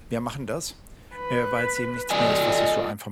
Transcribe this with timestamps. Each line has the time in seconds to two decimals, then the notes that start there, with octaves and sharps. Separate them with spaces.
1.15 B4
2.10 F4 A4 D5 D#5 G#5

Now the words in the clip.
wir machen das, äh, weil es eben nichts mehr ist, was ich so einfach